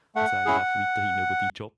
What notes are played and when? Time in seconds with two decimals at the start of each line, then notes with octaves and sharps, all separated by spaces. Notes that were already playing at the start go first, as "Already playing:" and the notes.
0.15 A3 F#5
0.46 C#4 E4 G#4